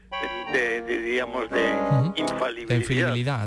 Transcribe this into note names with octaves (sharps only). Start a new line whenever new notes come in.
C#5 G5 B5
D#2 D3 G5 A#5
A#3
A#2
G2 G#3 C#4
C3 E3 G#3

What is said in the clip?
de, diríamos, de infalibilidad.